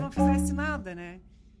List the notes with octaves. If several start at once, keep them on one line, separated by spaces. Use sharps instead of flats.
D#2 F#3 D4 C#5 G#5